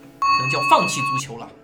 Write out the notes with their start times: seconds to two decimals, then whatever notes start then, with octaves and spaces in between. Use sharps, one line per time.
0.22 C#6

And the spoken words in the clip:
可能就要放弃足球了，